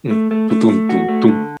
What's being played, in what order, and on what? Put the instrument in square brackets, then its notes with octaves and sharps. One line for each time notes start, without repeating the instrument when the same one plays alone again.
[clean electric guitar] A3
A3
A3
A3
F#4
A3
D3